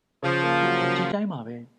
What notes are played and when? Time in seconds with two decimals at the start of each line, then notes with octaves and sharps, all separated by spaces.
0.22 C#3 F3
0.43 A#3
0.62 F#3
0.81 C#3